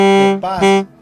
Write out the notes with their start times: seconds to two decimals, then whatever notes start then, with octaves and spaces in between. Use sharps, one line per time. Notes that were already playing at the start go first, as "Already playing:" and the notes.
Already playing: G3
0.62 G3